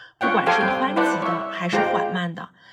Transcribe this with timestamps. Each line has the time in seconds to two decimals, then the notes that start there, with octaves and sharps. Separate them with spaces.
0.21 C#4 F4 C#5 F#5 G5
0.46 G4 A4 C5 F5 G5 G#5
0.61 G3 C4 G5
0.96 E4 B4 C5 D5 F#5 A5
1.22 C#5 E5
1.73 G#3 F4 G4 C5 G5 A#5